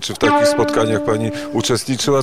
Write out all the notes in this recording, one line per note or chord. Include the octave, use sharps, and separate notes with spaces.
D4